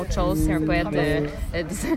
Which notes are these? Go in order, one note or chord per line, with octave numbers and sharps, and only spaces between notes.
D#3
D3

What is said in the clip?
autre chose. C'est un poète euh,